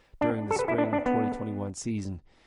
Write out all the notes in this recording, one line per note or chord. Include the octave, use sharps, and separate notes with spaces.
D4
A4
B4
E4
D4
D4
B3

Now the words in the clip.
during the spring 2021 season.